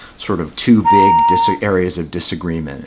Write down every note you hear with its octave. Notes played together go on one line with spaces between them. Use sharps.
A#5